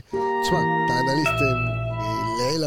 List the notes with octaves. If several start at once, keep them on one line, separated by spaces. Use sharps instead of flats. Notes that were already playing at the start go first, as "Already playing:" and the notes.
A#3 G4 A#5
E3 G4
A#1 E5
B5